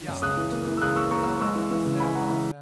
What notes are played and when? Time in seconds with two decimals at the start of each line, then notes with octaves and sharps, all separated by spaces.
0.08 F#2
0.22 C#2 D#6 F#6
0.37 E3
0.52 A#3
0.67 E3
0.77 E6
0.82 C#2 D#6 F#6
0.96 A#3 C#6 E6
1.11 A#3 A#5 C#6
1.26 A#3
1.41 G#3 C#6 E6
1.56 E3
1.71 E3
1.85 C#3
2.00 G#3 G#5 B5
2.15 G#3 F#5 A#5
2.30 E3